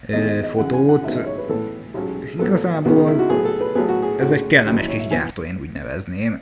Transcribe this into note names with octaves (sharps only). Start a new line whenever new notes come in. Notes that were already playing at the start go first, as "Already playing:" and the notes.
E2 D#3 G#3 D#5
D#5
D#5
F#2 C#3 E3 F#5
G#5
F#5
A1 G#2 D#3 F#3 B3 E5
D#5
C#5
B4
A2 E3 B3 A4
A1 G#2 F#3 C#4
A2 F#3 B3 A4
C#2 B2 G#3 B3 F#4
D#4
E4
F#4
A2 F#3 B3 G#4
A4
B4
A1 A2 F#3 B3 G#4
F#4
G#4
A2 G#3 C#4 F#4
D#2 D#3 F#3 C#4 D#4
E4
C#5
E5
E3 B3 G#5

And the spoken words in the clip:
fotót. Igazából ez egy kellemes kis gyártó, én úgy nevezném.